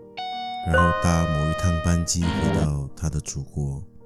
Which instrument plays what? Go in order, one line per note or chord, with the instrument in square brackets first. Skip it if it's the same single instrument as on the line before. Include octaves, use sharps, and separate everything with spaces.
[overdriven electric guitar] F#5
[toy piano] C5 C6 [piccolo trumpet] D#5
[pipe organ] E2 G2 [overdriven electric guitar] G#3 C4 [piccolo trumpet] A#4